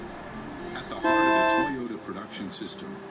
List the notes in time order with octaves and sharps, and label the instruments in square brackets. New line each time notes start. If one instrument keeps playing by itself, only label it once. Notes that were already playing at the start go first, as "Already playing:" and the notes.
[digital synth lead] E4 [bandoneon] C5 [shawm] A5